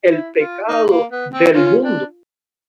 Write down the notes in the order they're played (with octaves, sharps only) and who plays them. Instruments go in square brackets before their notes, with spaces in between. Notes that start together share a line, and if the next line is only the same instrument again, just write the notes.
[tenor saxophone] E4
F4
D#4
A#3
B3
C4
[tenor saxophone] C#4 [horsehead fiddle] F4
[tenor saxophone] D4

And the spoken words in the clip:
el pecado del mundo.